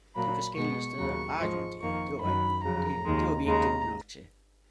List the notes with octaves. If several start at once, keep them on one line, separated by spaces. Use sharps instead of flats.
A#2 F#3 A#3 B5
B2 G#3 B3 C#6
D#2 C#3 F#3
G#2 F3 G#3
F2 D#3 A#3 C#6
F#2 D#3 F#3 B5
F2 C#3 F#3 A#5
D#2 D#3 G#3
D#2 C#3 G#3 A#5